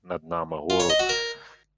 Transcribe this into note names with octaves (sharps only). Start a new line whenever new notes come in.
F4
C#5
D#5
F#4
A#4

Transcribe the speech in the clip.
над нами гору,